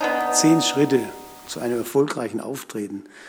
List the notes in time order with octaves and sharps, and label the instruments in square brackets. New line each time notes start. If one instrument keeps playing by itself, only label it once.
[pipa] B3 D4 D#4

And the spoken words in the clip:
Zehn Schritte zu einem erfolgreichen Auftreten.